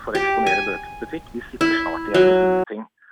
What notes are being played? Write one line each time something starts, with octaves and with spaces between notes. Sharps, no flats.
G4
G#5
E4
F#3